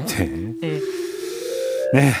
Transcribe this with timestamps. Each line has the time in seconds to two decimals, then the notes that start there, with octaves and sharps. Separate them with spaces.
0.09 E4
0.65 G4
0.79 F#4
0.93 F4
1.12 G#4
1.21 A4
1.30 A#4
1.40 B4
1.49 C5
1.77 D5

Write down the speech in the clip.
네. 네. 네.